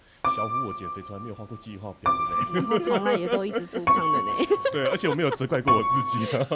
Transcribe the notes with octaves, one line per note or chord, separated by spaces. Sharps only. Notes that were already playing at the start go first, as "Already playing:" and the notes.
D6
D6
C#6
C#6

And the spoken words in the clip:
小虎，我减肥从来没有画过计划表的呢。然后从来也都一直复胖的呢。对，而且我没有责怪过我自己。